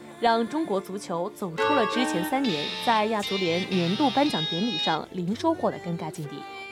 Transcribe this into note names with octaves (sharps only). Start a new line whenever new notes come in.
A4 C#5 D6 F#6 B6
D#4 G5 G6
A4 D#5
C4
C3
G#4